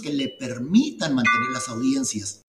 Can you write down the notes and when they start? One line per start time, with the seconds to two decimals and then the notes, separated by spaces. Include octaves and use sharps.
0.19 F#7
1.25 D6 F#6 B6 C7 D#7